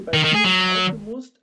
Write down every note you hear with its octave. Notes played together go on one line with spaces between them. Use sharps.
D#3
D#3
G#4
F#3